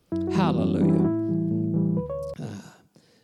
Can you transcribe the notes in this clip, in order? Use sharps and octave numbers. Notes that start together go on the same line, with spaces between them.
F#2 E4
F#4
E3 G3
B3
F#2 C#4
D4
E3 G3
E4
F#4
A2 E4
E3 G3
A2
E3 G3
D2 B4
C#5